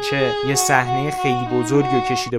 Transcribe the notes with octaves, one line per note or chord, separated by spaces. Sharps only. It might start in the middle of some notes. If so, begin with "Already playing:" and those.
Already playing: G#4
F#4
F#4
F#4
D#4
F#4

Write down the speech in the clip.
چه یه صحنه خیلی بزرگی رو کشیده